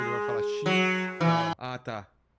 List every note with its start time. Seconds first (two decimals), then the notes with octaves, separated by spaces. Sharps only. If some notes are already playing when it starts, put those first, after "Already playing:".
Already playing: G#3
0.66 F#3
1.20 E3